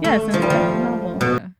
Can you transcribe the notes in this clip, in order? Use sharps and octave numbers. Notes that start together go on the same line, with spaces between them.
A3
F3
G3
F3
B2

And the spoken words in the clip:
yes, and it's a too. graphic novel. Yeah.